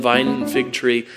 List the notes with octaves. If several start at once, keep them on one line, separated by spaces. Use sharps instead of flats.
B3
B3
D4
F#4